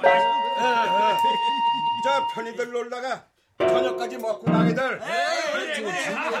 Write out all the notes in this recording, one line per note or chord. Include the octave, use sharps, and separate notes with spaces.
C#5 F5 A#5
F4 F#4 A#4 C5 D5 E5
D#3 F3 G3 A#3 D#4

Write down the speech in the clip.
저 편히들 놀다가 저녁까지 먹고 가게들.